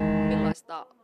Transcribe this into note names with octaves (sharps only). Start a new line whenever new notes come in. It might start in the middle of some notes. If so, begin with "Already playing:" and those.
Already playing: E2 D#3 G#3